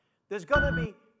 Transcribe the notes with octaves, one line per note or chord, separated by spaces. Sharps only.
E3 F#6